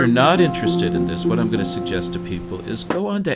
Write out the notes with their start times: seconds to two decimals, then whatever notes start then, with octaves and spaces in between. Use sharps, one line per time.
0.04 F3
0.35 C4 F4
0.65 F3
0.94 C4 F4
1.25 F3
1.56 C4 F4